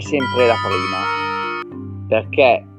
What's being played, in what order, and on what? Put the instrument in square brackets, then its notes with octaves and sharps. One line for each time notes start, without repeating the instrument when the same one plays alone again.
[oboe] B5 [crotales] F6 B6
[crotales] D#6 A6 C#7
C#6 E6 C#7
[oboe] A#4